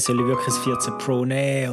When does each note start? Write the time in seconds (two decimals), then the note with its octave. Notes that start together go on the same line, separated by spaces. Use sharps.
0.06 D6
0.18 B3 C#6
0.34 C6
0.50 B2 D#6
0.66 D6
0.73 D#6
0.82 G#3 D6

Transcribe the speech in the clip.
Soll ich wirklich das 14 Pro nehmen?